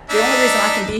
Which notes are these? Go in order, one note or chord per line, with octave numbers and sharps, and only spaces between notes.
D4 D#4 E5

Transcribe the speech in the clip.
the only reason I can be